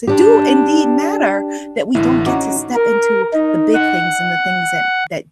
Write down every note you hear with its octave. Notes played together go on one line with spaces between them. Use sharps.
D4 G4
A1 D3 E4
C#4 D#4 F#4 D6
A#4
D#4
F#5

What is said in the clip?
that do indeed matter that we don't get to step into the big things and the things that, that